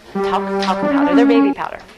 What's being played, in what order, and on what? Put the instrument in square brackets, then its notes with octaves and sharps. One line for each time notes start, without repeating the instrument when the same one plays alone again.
[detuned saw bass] G3
D4
C#4
D4
C#4
C#4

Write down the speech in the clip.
talc, talcum powder. They're baby powder.